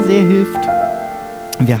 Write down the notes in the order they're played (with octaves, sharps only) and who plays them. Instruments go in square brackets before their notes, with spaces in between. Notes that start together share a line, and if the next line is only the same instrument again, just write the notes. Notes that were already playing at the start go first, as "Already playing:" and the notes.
Already playing: [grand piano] F3 A3 D4 A4
[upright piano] G5
F5
E5